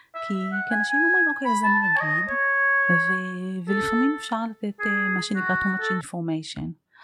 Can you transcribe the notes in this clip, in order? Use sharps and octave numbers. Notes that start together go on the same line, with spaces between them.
E5
E5
F#5
G#5
G#5
B5
A5
A5
C#5
D#5
C#5
A4
G#4
F#4
A4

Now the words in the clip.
כי, כי אנשים אומרים אוקיי אז אני אגיד ו- ולפעמים אפשר לתת מה שנקרא too much information.